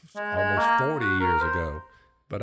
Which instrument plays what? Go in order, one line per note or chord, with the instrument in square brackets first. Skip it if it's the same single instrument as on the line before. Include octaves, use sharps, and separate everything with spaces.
[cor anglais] G#3
G#3
A#3
F#4
A#4
C5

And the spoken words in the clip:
almost 40 years ago, but